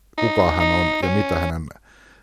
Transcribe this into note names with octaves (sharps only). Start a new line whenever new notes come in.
D#4
D#4
C#4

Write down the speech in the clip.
kuka hän on ja mitä hänen